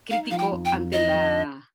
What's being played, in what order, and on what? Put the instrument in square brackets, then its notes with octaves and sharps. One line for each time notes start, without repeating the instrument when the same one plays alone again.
[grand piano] D#4 [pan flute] F5
[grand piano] F3 [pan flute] F5
[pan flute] G5
[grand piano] F2
[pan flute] G5
[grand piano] F2
[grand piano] D#4 [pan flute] D#5
[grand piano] F3